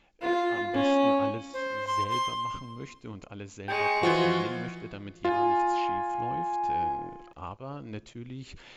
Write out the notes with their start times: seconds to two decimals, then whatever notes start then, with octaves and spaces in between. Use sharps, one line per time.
0.22 F4
0.74 C#4
1.53 C5
1.87 C6
2.11 C6
3.68 G#3 G5 C#6
4.03 E3 F3 F4 F#4
5.25 F4 G#5